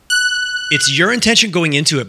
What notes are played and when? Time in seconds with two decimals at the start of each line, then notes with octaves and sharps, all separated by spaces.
0.10 F#6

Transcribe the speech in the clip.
it's your intention going into it.